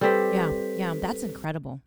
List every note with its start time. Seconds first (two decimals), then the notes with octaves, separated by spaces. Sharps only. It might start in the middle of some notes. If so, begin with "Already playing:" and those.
0.01 G3 C4 G4 A4 B4 B6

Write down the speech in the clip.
Yeah, yeah, that's incredible.